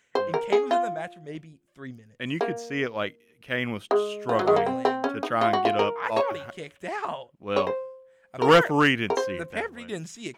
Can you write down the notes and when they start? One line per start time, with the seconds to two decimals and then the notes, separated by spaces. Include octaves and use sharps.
0.15 C5
0.34 A#4
0.52 G#4
0.71 F4
2.41 A#3
3.91 G#3
4.29 F3
4.39 F#3
4.47 G#3
4.56 A#3
4.66 C4
4.85 C4
5.04 C#4
5.23 D#4
5.41 F4
5.53 F#4
5.65 F4
5.79 A#4
6.17 C#5
7.56 C#5
7.67 C5
8.42 A#4
9.10 A#4
9.17 C5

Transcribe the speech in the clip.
And Kane was in the match for maybe three minutes. and you could see it like Kane was struggling, Struggling. to try and get up. I thought he kicked out. well, the referee didn't see The it. that referee way. didn't see it.